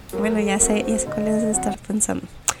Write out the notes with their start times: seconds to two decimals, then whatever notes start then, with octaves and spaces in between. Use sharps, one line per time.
0.13 F#3 A#4
0.36 A4
0.59 A3 C4 F#4 A#4
0.83 C5
1.07 D3 D#5
1.53 F#3 C4 F#4 F#5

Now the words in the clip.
bueno, ya sé, ya sé cuál es de estar pensando.